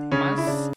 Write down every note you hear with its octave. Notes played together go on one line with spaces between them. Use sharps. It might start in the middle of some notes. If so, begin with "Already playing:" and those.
Already playing: D3
C#3 C#4
E4
C#3 D4